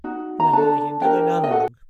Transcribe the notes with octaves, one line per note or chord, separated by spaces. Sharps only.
D#4 F#4
A#5
D4 A4 A5
D4 G4 A#4 G5
D#5
F#4 A4 F#5